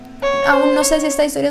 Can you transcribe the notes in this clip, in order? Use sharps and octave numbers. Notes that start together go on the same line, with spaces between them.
C#5
C5
C#5